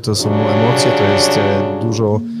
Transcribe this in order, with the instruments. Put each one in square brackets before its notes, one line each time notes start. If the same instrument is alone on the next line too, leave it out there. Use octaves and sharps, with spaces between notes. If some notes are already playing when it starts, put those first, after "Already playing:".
[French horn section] C#3 F#3 G3 D4